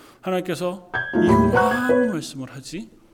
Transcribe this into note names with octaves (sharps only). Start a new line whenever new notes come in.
G6 G#6
F#3 A3 D#4 F4
D#2 A2 G4 B5
B4 C5 F#5 A#5 C#6 F#6
G#6
B4 C#5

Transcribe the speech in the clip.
하나님께서 이후로 아무 말씀을 하지